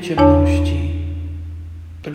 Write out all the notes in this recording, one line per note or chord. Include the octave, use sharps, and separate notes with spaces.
E2 D4 E4 C#5 A5